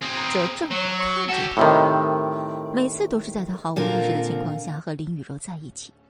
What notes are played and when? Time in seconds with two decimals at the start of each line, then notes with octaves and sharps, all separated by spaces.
0.01 C4 G#4
0.17 A#5
0.71 F#3 C#5
1.00 C#6
1.29 F#4 G4 A4
1.57 A2 C3 D#3
3.76 A#2 D3 C4 F4 A#4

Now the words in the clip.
则正好看见他们，每次都是在他毫无意识的情况下和林雨柔在一起，